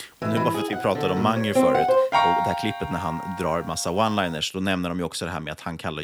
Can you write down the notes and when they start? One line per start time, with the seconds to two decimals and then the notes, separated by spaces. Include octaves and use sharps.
0.22 E3
0.37 E3
0.54 G#4
0.73 F#5
0.95 D3
1.16 A#2
1.36 C#5
1.55 C4
1.75 F#5
1.88 C5
2.12 F5 G5 A#5 C#6